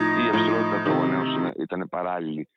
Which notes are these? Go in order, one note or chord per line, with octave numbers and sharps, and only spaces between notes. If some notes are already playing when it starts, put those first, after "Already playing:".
Already playing: A2 F3 D#4
A2 F3
C3 D#3